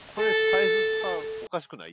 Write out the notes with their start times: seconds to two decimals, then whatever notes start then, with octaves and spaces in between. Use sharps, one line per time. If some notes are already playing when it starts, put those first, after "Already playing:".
0.17 A4